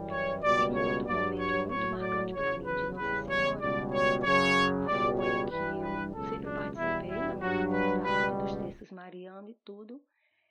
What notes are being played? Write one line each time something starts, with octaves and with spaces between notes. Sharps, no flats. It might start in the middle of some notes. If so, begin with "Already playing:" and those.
Already playing: F#2 E3 G3
C#5
C#2 B2 G3 D5
C#5
G2 F#3 D5
C#5
A2 F#3 C#5
D5
E2 C#3 F#3 C#5
B4
E2 C#3 G3 B4
C#5
C#2 B2 G3 D5
C#5
F#2 C#3 F#3 C#5
C#2 B2 G3 D5
C#5
G2 E3 G3 B4
B4
C#2 B2 F#3 A4
D4
E2 B2 G3 E4
E4
G2 F#3 F#4
B4
C#2 B2 G3 B4